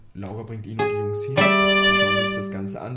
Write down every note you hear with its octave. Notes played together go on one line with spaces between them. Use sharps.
G#4
G3 D5 E5